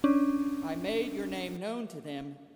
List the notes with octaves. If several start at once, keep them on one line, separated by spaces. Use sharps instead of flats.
C#4 D4